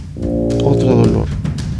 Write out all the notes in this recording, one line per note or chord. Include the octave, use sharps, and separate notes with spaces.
A#1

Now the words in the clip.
otro dolor.